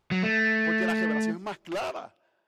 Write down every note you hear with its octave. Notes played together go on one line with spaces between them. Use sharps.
F#3
A3